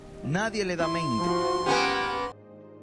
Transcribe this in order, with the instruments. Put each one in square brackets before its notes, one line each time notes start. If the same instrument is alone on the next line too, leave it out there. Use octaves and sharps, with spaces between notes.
[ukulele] E4 [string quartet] C6
[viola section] F3 F#4
[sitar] A#3 B3 C#4 [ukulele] G4 G#5 [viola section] F#5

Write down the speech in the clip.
nadie le da mente.